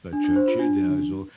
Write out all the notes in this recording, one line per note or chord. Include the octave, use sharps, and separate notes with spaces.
D4
D4
C5
F4
D4